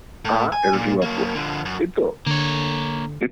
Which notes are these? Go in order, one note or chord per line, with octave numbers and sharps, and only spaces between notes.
A2
G#5
A#2
F#3 A#3
D3 F3
F#2
D3 A#3 C#5